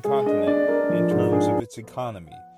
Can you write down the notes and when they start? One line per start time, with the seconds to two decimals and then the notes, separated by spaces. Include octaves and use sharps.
0.04 G#3 G#4
0.26 D4 D#5
0.47 D4 D5
0.68 D4 A#4
0.89 F3
1.11 G#2
1.32 D4 G#4